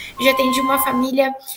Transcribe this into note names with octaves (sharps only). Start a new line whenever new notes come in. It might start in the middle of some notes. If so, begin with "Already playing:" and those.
C6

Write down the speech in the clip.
Já tem de uma família